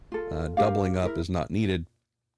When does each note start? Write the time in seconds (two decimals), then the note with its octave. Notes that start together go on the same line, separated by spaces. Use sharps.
0.12 F4 A4
0.57 D4 G4 A#4 F5
1.03 E4 A#4 E5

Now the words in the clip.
uh, doubling up is not needed.